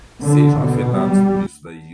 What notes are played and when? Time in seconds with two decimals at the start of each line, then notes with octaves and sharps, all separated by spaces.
0.22 D3
0.59 B2
0.95 G3